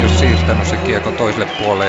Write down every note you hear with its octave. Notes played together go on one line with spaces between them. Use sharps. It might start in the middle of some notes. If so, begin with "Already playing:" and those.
Already playing: E2 D#3 F#3